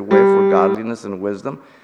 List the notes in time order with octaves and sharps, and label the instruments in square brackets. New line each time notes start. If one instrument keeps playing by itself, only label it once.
[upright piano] G3